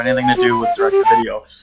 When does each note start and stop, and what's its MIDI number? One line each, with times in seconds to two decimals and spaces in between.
0.05 0.21 72
0.22 0.35 80
0.36 0.46 66
0.50 0.60 83
0.62 0.73 77
0.78 0.89 67
0.91 1.03 67
1.05 1.16 81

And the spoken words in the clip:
anything to do with direct to video.